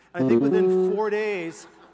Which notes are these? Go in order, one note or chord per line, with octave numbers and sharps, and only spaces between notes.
C3
A#2
C#3
F#3